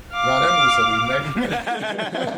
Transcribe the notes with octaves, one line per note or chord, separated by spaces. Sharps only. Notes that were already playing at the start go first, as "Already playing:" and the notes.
F5 D6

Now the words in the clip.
Na, nem úszod így meg.